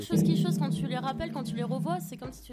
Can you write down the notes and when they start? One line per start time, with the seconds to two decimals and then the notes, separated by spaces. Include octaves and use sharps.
0.12 D#3 E3 G3 A3 A#3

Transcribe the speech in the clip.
chose qui chose quand tu les rappelles, quand tu les revois, c'est comme si tu